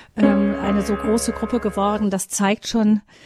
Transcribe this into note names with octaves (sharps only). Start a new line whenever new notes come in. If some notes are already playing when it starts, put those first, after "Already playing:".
C#2 C#4
C#2
C#2